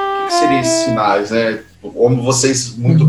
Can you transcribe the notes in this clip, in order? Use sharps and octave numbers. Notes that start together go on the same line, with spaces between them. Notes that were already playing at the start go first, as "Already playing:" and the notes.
Already playing: G4
F4
E4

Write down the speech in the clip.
O que, que seriam esses sinais, né? Como vocês muito uhum.